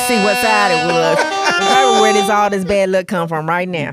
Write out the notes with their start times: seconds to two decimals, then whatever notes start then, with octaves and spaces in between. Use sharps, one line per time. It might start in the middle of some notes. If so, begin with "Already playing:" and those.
Already playing: B3
1.01 D4
1.17 D#4
1.31 G4
1.46 F4
1.61 G4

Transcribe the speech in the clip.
see what side it was. It's probably where this all this bad luck come from right now.